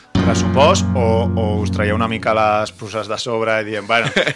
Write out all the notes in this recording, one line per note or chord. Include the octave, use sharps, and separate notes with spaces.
F#2 A#2 F3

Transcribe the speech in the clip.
pressupost o, o us traieu una mica les puces de sobre i dient, bueno,